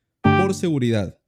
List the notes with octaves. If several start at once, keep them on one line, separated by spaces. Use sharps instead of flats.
G2 D3 A3 D4 G4